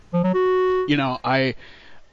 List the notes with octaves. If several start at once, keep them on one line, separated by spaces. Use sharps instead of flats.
F3
F#3
F#4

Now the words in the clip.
You know, I